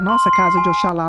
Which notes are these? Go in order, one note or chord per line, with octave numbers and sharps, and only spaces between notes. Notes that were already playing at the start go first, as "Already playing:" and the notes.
Already playing: F6
C6
C7
G#5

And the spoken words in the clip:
nossa casa de Oxalá